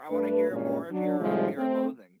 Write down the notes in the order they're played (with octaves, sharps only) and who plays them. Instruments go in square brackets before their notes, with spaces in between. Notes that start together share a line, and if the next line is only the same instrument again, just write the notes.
[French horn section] G2 A3 D4 B4
G2 A#2 G#3 C#4
F#3 D4
A2 C3 D#3 F3 G3 G#3
A3 C4